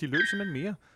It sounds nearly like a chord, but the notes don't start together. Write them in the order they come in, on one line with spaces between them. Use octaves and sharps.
G#6 G6 A#6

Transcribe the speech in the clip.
De løb simpelthen mere.